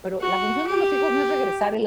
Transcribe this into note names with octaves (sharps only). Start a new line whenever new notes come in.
F#4
G4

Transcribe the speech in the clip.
pero la función de los hijos no es regresar el